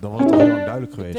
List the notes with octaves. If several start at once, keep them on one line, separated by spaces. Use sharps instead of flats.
C#4
E4
D#4
D4